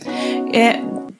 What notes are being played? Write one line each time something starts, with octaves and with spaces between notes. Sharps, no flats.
B3 C#4 D#4 F#4